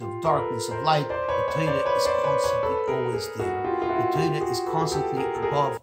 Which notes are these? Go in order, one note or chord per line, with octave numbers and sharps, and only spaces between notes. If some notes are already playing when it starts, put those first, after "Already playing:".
Already playing: F4 G4
A#4
A4 B4
A#4 C5
C5 D5
B4 C#5
B4 C#5
C5 D5
B4 C#5
C5 D5
B4 C#5
B4 C#5
A4 B4
G#4 A#4
G#4 A#4
F#4 G#4
F4 G4
F4
E4 F#4
F4 G4
F#4 G#4
A4 B4
G#4
G4 A4
G#4 A#4
A4
G#4 A#4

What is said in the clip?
of darkness, of light. The Torah is constantly always there. The Torah is constantly above